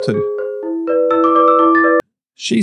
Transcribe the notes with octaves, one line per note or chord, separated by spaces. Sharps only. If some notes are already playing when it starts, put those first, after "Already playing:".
Already playing: G#4 C5
G#4
C5
E4
B4 D5
E4 E6
D6
B4 D5 D6
E6
E4 D6
A6
B4 D5